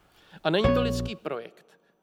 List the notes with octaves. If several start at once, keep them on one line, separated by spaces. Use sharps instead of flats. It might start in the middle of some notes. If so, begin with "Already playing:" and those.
A#1 B3 C#5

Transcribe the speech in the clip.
A není to lidský projekt,